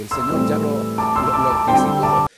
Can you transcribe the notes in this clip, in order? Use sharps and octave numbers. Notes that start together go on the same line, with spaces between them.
C6 E6
A2 E3 G3 C4
A5 D6
C6 E6
A5 D6
A5 D6
D3 G3 C4 G5 C6
A5 D6